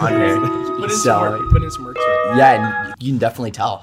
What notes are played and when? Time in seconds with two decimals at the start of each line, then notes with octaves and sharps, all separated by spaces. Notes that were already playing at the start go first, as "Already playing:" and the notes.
0.09 E4 F#4 E5 D#6
1.96 B4 D#5 D6 D#6
2.29 G#5
2.64 F6